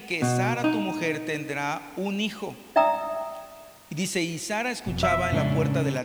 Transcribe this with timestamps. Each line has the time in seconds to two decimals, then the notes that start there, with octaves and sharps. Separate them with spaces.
0.22 B2
0.64 D#4
2.76 D5 E5 G5 A#5 D#6 E6
4.86 E1 F2 B2
5.03 E5
5.32 A2 C#3 G#3 C#4 D4